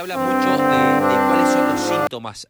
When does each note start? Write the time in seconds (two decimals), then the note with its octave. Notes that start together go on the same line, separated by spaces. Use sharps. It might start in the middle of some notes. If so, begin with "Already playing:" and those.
0.14 G2 C4
0.43 D3
0.58 C4
0.72 G2
1.01 C4 D4
1.30 F3
1.59 G#2
1.87 D4